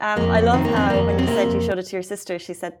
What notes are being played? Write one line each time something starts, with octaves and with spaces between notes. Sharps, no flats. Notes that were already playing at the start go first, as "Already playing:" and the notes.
F2 A#3
F#3
D#3 C4
A#3
F2 C4
F2 A#3
F#3
C4
C3 A#3
F2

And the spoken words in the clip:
Um, I love how when you said you showed it to your sister, she said